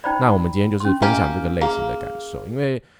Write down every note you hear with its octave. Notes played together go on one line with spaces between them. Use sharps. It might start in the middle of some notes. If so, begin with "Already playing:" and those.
D#4 C5 D5 G5 A#5 B5
C#4 C6
A#3 G4 G#5 F6 D7
A#3 G#4 F5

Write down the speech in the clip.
那我们今天就是分享这个类型的感受，因为